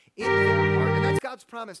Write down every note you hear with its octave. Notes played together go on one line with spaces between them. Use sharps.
G2 D#3 G4 A#4
G4 A#4